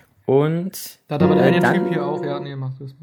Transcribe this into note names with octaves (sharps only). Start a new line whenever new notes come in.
F#3 F4 B4